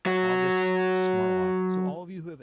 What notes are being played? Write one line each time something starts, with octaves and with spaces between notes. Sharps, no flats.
F#3 F#4